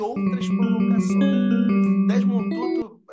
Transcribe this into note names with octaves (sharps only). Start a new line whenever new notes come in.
G3
F#3
F#3
G3
A#3
G3
F#3
G3
C#4
B3
A#3
G3
F#3
G3
E4
F#4